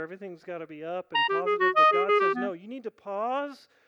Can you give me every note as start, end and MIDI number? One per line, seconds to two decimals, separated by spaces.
1.15 1.27 82
1.29 1.39 67
1.46 1.55 68
1.60 1.70 66
1.76 1.90 75
1.92 2.03 68
2.08 2.16 68
2.20 2.30 67
2.35 2.46 59